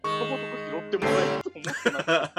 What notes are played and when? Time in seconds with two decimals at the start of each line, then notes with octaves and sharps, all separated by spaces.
0.04 D#3 G#3 C#6
1.02 C2 A2 D3 A3 C#4 G4 C7